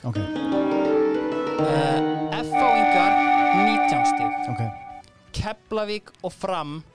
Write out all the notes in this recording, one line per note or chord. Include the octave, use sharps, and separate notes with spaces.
D#4
C#4
G3
A#4
A4
B4
E5
A#4
D#3
B5
F#5
D4 F#5 G5